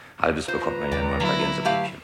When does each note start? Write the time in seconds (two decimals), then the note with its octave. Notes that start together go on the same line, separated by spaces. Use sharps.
0.48 F4 B4 C5 A#5
0.92 D#2 D5 G5
1.20 D3 F#3 A#3 E4
1.65 A3 G4 F5